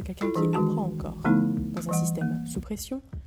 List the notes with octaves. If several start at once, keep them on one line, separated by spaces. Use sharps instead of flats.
E4 F4 A4
E3 G3 D4 G#4
D#3 G#3 F#4 A5
D3 F3 A3 B3 D#4 E4
E3 G3 F#5
A#3